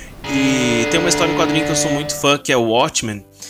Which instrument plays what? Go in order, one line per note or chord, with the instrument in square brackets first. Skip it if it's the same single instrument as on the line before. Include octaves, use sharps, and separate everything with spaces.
[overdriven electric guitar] D3 G#4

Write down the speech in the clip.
E tem uma história em quadrinho que eu sou muito fã, que é Watchmen.